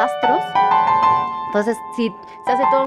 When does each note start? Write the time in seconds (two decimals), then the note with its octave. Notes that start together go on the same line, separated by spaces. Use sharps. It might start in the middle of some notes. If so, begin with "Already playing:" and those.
Already playing: D5 F#5
0.23 F#5 A5
0.55 G5 B5
0.71 A5 C6
0.87 A5 C6
1.03 A5 C6
2.47 G5 B5
2.63 A5 C6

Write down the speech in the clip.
astros. Entonces, si se hace todo